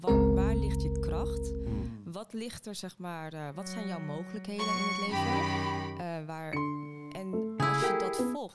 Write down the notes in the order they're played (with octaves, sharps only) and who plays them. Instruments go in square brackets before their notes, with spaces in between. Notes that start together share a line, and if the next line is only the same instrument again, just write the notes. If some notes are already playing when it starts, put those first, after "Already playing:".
[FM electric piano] G1 C#2 C#3 G#3 C4 A#4
[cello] F#3
[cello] F#3 [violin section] C#6
[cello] F#2 D#3 [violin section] G4 B5
[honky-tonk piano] D3 [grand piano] C6 C#7
[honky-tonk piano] A3
[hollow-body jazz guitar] C#3 [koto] E4 G#4
[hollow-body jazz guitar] G4 G5 [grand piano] A#4
[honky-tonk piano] B3